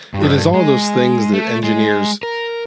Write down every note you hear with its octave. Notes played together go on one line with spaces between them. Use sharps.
G2
G#3
A3
G#3
A#4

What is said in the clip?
It is all those things that engineers